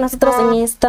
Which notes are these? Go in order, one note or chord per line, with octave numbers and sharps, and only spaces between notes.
B3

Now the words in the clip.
nosotros en esta